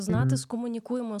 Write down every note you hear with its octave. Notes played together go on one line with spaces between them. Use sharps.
F3
A#2
C3